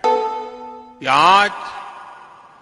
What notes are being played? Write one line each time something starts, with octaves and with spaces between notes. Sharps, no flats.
B3 A4